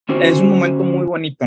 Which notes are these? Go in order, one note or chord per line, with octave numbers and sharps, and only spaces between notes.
D3 C#4 F#4 C5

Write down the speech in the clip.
es un momento muy bonito,